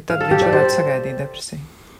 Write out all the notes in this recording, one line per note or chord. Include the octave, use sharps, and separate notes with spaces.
F5
A4
G4
D5
C5